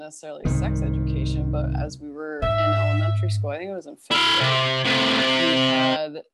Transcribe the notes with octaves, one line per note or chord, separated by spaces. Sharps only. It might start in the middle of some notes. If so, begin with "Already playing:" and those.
C2 G#2 D#3
G#2 E5
E4 F5
C3
A2 C3
C3